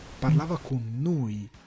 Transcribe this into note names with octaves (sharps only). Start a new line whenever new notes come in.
D#3